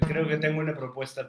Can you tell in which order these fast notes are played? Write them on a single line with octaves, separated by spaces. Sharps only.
D#3 G#3 F#3 A3